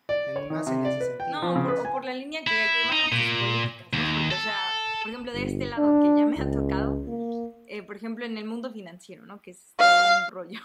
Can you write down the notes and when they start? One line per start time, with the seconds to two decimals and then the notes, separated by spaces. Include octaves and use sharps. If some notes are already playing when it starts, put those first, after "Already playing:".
0.09 D5
0.36 C#5
0.50 D#3
0.67 C3
0.85 D5
1.01 B4
1.20 G5
1.42 F3
1.56 C#3
1.68 B4
1.85 G#5
2.47 E4
2.92 D#4
3.12 A#2
3.93 D#2
4.31 A4
5.33 G1
5.78 D4
6.37 C#2
7.08 A#3
9.79 F5